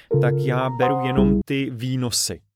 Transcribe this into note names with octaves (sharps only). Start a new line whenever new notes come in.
C#3 F4 A4 A#4
A#5
C5 F#5 A#5 C6 D#6
B1 G3 E4 G#4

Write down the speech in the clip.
tak já beru jenom ty výnosy.